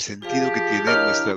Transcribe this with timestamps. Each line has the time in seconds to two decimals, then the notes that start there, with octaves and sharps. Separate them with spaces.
0.22 F3 F4 G4 G#4 F5
0.87 D4 E4 A#4 C#5 D#5 A#5 F6